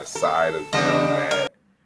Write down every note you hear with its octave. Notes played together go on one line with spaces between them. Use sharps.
A4
C#3 G3 D4 D#5
A#4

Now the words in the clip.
a side of them that